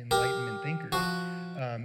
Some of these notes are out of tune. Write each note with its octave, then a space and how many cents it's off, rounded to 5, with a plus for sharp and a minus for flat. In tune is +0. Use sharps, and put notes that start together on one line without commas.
G4 +0 A#4 +10
F3 +0 F#4 +0